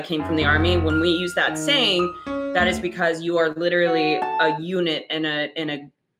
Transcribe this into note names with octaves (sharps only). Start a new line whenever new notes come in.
F#2
F1
F6
D#3
D#6
C#4
D2
F#4
A5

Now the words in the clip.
came from the army, when we use that saying, that is because you are literally a unit and a in a